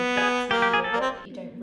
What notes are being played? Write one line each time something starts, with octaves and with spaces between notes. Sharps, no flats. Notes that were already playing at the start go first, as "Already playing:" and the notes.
Already playing: B3
G#4
A#3 G4
G4
G#4
A4
A#3
C4